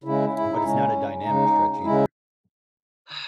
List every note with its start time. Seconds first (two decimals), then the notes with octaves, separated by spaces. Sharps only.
0.04 C#3 G#3 E4
0.34 E4
0.53 D#4
0.63 C#3 G#3 C#4
1.23 C#3 G#3 D#4
1.83 C#3 G#3 E4